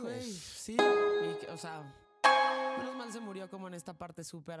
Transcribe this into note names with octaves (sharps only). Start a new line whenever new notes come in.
G#4
C4 G#5 C#6